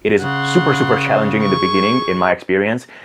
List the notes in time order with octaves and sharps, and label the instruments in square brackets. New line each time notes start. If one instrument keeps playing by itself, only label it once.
[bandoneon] C#3 [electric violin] F#5 C6
[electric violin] G#4 C#6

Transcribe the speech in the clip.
It is super, super challenging in the beginning, in my experience,